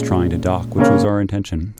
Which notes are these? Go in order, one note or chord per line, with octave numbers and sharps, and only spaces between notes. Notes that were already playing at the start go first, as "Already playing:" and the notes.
Already playing: A#2 G#3 C#4
C#3 A#3 C#4 A#4 C#5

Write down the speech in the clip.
trying to dock, which was our intention.